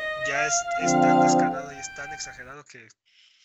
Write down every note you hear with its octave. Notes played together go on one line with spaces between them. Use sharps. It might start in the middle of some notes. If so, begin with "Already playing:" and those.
Already playing: D#5
F5
D3 F3 C4
G5